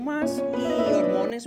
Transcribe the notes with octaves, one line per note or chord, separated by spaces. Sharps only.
A#2 C#4 C#5
C#4 C#5
A#2 B3 B4
E5
D#4 D#5
E4 E5
A#2 D4 D5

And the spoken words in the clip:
μας, οι ορμόνες